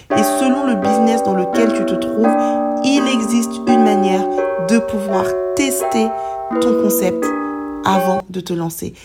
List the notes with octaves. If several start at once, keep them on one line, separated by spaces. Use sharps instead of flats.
D4 G4 C#5 E5 G5
C#4 G4 B4 D5 G5
B3 E4 G4 C#5 E5
A#3 D4 A#4 D5 G5
A#3 C#4 G4 A#4
D4 F#4 C#5 G5
G4 A#4 C#5
F#4 C#5 E5
G4 A#4 E5 G5
A#3 E4 B4
D4 G4 A#4
G4 C#5 G5